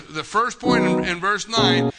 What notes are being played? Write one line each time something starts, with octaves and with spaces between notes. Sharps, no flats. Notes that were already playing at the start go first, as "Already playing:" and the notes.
D#3 F#3 B3 D#4
B2 A#3 C#4 G#4